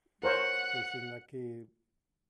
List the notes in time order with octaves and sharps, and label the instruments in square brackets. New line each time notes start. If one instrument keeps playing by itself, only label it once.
[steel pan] A#4 C5 C#5 [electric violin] F#5